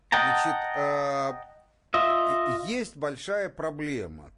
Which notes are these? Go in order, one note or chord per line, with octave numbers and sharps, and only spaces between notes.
D#5 F#5 G5 A5 A#5
F4 D#5 E5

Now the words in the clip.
Значит, э, есть большая проблема.